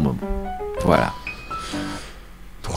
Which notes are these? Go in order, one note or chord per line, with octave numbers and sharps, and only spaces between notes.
G3
F#5
G#4
C5
B5
D#7
E6
G1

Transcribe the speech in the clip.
moment. Voilà. Trop